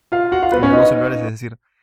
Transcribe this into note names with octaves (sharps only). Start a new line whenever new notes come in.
F4 F5
F#4 F#5
F4 F5
B3 B4
C#4 C#5
D#4 D#5